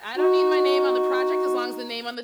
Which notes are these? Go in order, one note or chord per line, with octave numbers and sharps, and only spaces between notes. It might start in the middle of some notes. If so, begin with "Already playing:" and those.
D#4 F#4